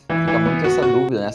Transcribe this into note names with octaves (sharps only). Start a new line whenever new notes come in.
E3
E3
B3
F#4
F#4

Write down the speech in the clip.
Fica muito essa dúvida, né?